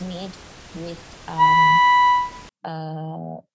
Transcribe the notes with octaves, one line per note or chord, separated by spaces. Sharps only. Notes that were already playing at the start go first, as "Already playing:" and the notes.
B5